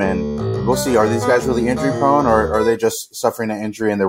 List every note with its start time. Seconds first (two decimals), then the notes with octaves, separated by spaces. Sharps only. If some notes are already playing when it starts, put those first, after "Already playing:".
0.02 D2
0.38 A1
0.54 C2
0.72 D4
0.86 E2
0.99 G#2
1.21 B3
1.39 D2
1.77 D#3
1.91 A#2
2.20 D#2
2.54 B4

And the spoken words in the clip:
And we'll see. Are these guys really injury prone or are they just suffering an injury and they're